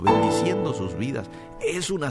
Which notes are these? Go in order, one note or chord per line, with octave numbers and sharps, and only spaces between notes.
A2 E3 B3 D4 A4 A5